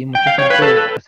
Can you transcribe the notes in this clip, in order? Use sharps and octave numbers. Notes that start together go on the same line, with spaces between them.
G5
F5
C#5
B4
A4